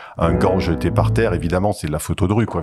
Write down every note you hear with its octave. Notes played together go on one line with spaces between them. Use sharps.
B1 B2
A1 A2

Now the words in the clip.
un gant jeté par terre. Évidemment, c'est de la photo de rue quoi.